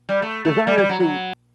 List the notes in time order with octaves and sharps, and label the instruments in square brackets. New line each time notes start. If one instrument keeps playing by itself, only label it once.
[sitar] G3
A3
A3
G3
G3
F#3
F#3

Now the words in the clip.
desire to